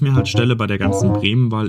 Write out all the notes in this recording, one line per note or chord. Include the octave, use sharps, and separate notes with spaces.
G2
G#2
F2
G2
B2
G#2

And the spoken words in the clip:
mir halt stelle bei der ganzen Bremen-Wahl